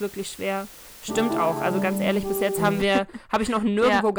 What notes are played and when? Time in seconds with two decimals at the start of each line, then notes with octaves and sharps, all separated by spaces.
1.08 C#3 A3 D4 G4
1.30 E4 G#4
1.62 G3
2.23 G4
2.58 E3